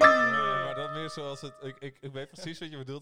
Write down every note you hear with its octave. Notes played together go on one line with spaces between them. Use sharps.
D#5 D6 E6 A6